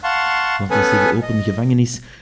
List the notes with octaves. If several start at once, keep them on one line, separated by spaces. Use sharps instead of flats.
F5 F#5 A5 C6 C#6
B3 C#4 A4 B4 G#5 D#6
D#5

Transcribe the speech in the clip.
laten zeggen, open gevangenis